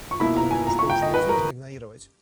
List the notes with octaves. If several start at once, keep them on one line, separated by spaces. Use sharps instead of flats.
C#6
B2 A#3 E4 B5
A#5
G#5
A#5
C#6
G5
D#5
B4
A#4